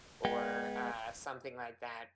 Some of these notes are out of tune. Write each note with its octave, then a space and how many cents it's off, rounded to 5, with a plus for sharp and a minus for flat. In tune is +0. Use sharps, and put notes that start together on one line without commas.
G#3 +0 B3 -20 G5 +0